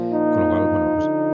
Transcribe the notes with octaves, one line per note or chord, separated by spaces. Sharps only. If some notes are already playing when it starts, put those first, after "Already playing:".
Already playing: A#2 F3
D#4
D3 F3